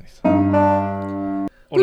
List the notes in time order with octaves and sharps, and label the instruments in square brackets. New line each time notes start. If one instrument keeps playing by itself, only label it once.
[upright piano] G2 [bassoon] D#4
[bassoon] D4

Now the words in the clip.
nicht so. Oder